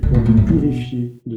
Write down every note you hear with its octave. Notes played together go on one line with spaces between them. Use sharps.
D3
A#2
A2
F#2
B2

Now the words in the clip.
pour nous purifier de